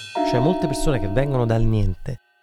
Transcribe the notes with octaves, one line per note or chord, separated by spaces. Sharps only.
D4 D#4 F#4 E5 F5 A#5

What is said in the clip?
Cioè molte persone che vengono dal niente,